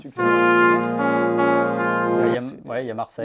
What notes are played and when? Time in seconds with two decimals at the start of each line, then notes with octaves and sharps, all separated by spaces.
0.18 A#2 F3 G#3 F4
0.97 C#4
1.37 C#4
1.77 F4